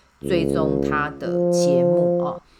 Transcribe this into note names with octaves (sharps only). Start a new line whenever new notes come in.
C#2
F3